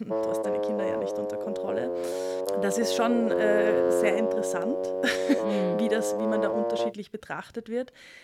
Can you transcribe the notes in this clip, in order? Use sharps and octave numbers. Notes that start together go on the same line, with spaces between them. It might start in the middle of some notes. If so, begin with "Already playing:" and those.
A2
G#2
A2
G2
G#2
F#2
F#2
F2
F#2
G2
F#2
F2
F#2
F2
F2
F#2
A2
G#2
A2
A#2
A#2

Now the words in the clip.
du hast deine Kinder ja nicht unter Kontrolle. Das ist schon äh, sehr interessant, wie, das, wie man da unterschiedlich betrachtet wird.